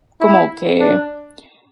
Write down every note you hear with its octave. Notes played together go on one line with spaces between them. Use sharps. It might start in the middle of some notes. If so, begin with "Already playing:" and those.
E4
D4